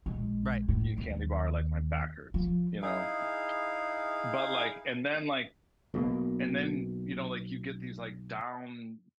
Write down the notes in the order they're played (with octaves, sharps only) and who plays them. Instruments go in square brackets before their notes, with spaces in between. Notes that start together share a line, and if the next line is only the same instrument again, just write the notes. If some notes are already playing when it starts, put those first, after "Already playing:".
[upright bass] A#1 G#3
A2
D#2
F3
[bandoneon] D#4 E4 G#4 F5
[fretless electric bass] B1 B2 A#3